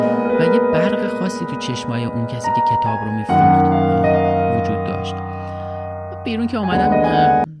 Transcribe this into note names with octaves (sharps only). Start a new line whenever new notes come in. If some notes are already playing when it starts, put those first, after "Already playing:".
Already playing: A#2 G#3 B3 D#5
A#4
B4
D#5
A#5
G#5
F#2 D#3 A#3 F#5
F5
D#5
F5
G#5
D#2 D3 G#3 B3 F#5
D#5
G#5
F#5